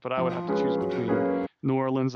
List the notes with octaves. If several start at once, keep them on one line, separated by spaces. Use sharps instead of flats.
F3
G#3 C#4 G#4 B4
F#3
A#3 C#4 G#4 B4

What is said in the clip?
But I would have to choose between New Orleans.